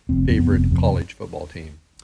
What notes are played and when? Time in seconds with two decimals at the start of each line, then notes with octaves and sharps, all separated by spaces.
0.09 F1 C4
0.30 F2 C3 B3
0.50 F1
0.71 F2 C3